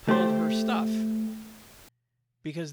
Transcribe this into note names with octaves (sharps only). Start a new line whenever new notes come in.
A3 G4 C5